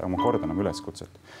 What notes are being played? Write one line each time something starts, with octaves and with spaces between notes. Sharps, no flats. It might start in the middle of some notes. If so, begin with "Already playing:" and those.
D4 B5 G7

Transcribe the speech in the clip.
aga ma kordan oma üleskutset.